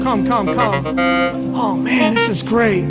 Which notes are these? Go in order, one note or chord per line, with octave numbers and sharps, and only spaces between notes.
D#3
C#3
C#3
D#3
F3
D#4
A#4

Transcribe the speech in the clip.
Come, come, come. Oh, man, this is great.